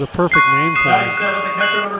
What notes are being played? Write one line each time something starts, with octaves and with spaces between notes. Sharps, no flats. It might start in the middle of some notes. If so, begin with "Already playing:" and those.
C#6 F#6 C7
D#6 F#6 C7 E7
F#6 C7 E7
F#6 C7 F#7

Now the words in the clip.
a perfect name for him. seventh, the catcher number